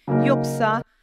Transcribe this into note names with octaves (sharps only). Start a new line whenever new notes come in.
C#3 F#3 A#3 D#4 A#4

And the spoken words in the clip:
yoksa